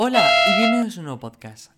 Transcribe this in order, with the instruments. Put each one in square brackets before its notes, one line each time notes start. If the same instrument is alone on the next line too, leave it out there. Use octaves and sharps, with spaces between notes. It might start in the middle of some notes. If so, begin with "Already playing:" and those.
[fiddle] E5 F5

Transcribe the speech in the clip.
Hola y bienvenidos a un nuevo podcast.